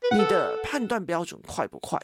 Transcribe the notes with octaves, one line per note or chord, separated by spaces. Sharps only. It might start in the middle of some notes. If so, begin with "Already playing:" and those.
B4
F#5
A4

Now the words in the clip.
你的判断标准快不快？